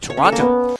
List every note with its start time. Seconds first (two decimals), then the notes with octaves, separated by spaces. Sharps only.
0.10 C#5
0.17 C#4
0.25 A4
0.32 A#3
0.40 B3